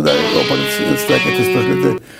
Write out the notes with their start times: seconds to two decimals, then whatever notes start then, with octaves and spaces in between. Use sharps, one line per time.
0.07 C#4
0.15 B3
0.22 A3
0.28 G#3
1.08 F#3